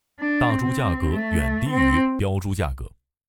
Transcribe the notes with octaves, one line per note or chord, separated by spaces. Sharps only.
D4
C4
A3
C4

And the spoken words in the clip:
大猪价格远低于标猪价格。